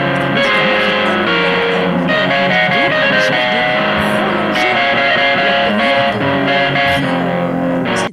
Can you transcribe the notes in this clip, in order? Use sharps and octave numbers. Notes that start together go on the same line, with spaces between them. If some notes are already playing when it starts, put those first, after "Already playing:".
Already playing: F#2 C#3 F3
C#5
G#2 F#3 G#4 C5
F#2 C#3 F3 A#4 C#5
F#2 C#3 D#5
C#5 F5
D#5 F#5
C#5 F5
F2 C#3 D#5
C#5
C5 D#5
D#5 F#5
G#2 D#3 F#3
A#2 F#3 D#5 F#5
C#5 F5
C#5 F5
D#5
C#5 F5
G#2 F3 C#5 F5
C#5 F5
F#2 C#3
C#5 F5
C#5 F5
F2 C3
A#2 F#3